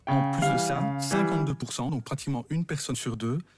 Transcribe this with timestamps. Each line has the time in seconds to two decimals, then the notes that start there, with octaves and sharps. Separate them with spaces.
0.07 C#3 G5
0.42 E3 G3 F5
0.76 C#3
1.11 E3 G3